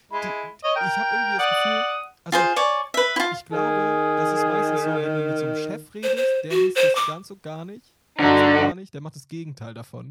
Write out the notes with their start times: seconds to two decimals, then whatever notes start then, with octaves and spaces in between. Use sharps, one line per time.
0.12 G#3 E4
0.64 C#5 D#5
0.76 A#4 G5
1.39 D5 F#5 D#6
2.32 F4 G#4 C5
2.56 C#5 D5 G#5
2.94 B4 E5
3.16 E4 F4
3.53 D#3 G#4
6.03 C5
6.16 C5
6.50 F#4
6.75 C5
6.95 D6
8.20 G2 D3 D#4 F#4